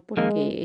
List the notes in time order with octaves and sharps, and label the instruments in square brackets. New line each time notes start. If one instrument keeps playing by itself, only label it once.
[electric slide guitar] F2 D#3 A#3 [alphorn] G#3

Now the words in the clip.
porque